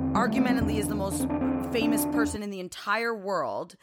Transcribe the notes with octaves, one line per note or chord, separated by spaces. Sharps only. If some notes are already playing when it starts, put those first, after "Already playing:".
Already playing: E2 D3 C4
G3
A3
B3
C4
E2 D3 D4
D4
C4
D4
C4
D4
D4